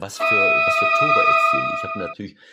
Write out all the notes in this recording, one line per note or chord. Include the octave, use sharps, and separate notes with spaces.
E5 D#6